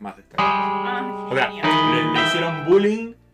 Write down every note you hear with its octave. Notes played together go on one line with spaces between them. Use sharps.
G3 G#3 G#4
D#3 E3 D#4 B4 D#5
E5 G5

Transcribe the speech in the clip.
más destacados. Ah, O sea, le, le hicieron bullying